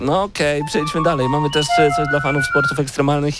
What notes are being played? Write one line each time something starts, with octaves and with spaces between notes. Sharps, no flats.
A5
D6
C#6
A#5
F#7
F5
E6
F#6
D7
F#6
F6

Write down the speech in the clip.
No okej, przejdźmy dalej. Mamy też e, coś dla fanów sportów ekstremalnych.